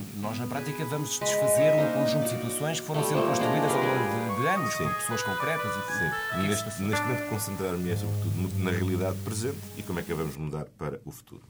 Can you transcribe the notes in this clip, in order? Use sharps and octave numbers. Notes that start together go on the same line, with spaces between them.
B3
G#4 B4
G#3 B4 D#5
C#5 D#5 E5
A#3 D4 D#4 C5
F#4 D5
G3 A3
F3 G3 A3 A#3
G#3 D4 A#5
G3 F4 A#4 B4
G3 G#4
C#6
D#5
G#4
B4
D5
B4
G#5
A4
E5
D4
G#2
G2
G#3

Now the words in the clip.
Nós, na prática, vamos desfazer um conjunto de situações que foram sendo construídas ao longo de, de anos Sim. por pessoas concretas. O, que- Sim, o que é que neste, neste momento concentrar-me sobretudo no- na realidade presente e como é que a vamos mudar para o futuro.